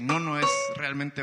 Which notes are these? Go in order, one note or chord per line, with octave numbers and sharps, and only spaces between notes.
D6
C#5